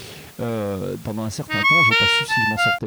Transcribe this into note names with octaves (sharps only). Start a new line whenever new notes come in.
D#4
C#6
A#4
A5
F5